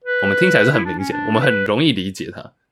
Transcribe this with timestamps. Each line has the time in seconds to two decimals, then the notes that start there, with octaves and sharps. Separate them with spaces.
0.04 B4
0.73 E4
0.85 D4
0.99 C#4
1.12 D4
1.41 B4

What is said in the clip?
我们听起来是很明显的，我们很容易理解它。